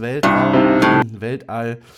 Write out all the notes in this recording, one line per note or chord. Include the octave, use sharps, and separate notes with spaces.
C2 G2
C3 D#3
A2